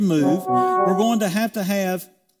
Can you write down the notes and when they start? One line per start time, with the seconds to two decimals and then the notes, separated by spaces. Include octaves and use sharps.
0.18 C3 F#3
0.47 B2 F#3 F#4
0.76 G3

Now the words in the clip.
move. We're going to have to have